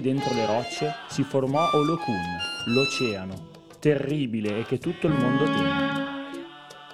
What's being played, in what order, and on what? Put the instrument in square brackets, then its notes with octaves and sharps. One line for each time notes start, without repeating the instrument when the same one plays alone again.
[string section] G#4
F5
[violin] D6
G#5
F6
E6
[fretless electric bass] D#3 G3 A3 [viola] C#4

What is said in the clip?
dentro le rocce si formò Olokun, l'oceano, terribile e che tutto il mondo teme.